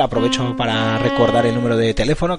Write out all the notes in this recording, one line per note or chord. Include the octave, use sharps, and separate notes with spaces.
C4
C#4